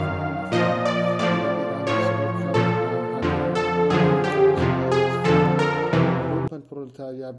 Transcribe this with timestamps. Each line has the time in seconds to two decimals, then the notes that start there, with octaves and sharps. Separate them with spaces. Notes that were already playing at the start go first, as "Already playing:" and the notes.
Already playing: F#2 D#3 F5
0.52 A#2 F3 D#5
0.85 D5
1.19 A2 F3 D5
1.87 A2 F3 C#5
2.54 A#2 F3 A4
3.22 F2 D3 F3
3.55 A4
3.90 F#2 D3 F3 G#4
4.24 G4
4.57 F2 C3 F3
4.92 G#4
5.24 F2 D3 F3 A4
5.59 A#4
5.93 F2 C3 E3